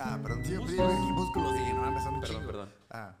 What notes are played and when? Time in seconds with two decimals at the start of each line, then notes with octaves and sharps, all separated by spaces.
0.05 C#3 A3
0.28 G#1 B2 D#3 B6
0.78 A#1 B2 F#3 G3 C#4 D4 A#5
1.35 C#2 F#2 C#4 G4 A5 G6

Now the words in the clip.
Ah, perdón. Sí, güey, que músculos, dije, no mames, son un perdón, chingo. Perdón, Ah.